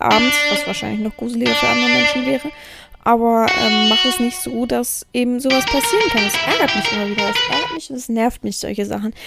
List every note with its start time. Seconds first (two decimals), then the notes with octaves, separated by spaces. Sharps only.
0.12 D4
1.46 D4
3.49 F#4
5.51 G4
5.68 A#4
5.84 A#4
6.01 A#4
6.18 G4
6.35 E4
6.52 E4
6.69 G4
6.86 A#4
7.19 A#4
7.36 B4
7.53 B4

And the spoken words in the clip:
abends, was wahrscheinlich noch gruseliger für andere Menschen wäre. Aber ähm, mach es nicht so, dass eben sowas passieren kann. Es ärgert mich immer wieder. Es ärgert mich und es nervt mich, solche Sachen.